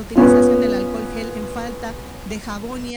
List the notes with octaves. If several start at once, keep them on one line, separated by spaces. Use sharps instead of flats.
B3 C#4 F4